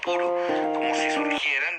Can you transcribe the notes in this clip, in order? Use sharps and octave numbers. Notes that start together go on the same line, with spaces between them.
F3
B5
D#3
F5
F5
G5
D4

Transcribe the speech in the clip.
puro, como si surgieran